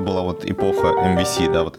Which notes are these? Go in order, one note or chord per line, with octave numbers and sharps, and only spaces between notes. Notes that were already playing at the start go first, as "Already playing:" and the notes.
Already playing: A4
G4
A#4
F#5
D5
G4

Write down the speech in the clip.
была вот эпоха MVC, да, вот